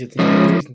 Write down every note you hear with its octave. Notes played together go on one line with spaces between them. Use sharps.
F3 G#3 C#4